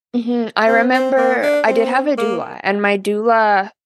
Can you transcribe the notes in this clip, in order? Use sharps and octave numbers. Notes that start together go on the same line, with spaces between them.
C4
C4
A#3
D4
C4
A#3